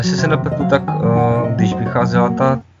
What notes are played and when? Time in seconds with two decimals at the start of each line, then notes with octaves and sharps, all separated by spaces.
0.04 F#3
0.18 C3
0.31 D#3
0.45 C3
0.51 D#5
0.60 F#3 F5
0.73 C3
0.87 D#3 G#5
1.02 F#3
1.15 D#4 F#5
1.30 C3
1.43 C4 D#5
1.58 F#3
1.71 D#4 C5
1.86 C3 C#5
2.00 F#3
2.14 F#3
2.28 A#3
2.41 A#3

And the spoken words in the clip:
jestli se nepletu, tak uh, když vycházela ta